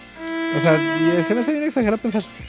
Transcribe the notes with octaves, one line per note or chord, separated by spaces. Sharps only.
E4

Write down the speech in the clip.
O sea, y se me hace bien exagerado pensar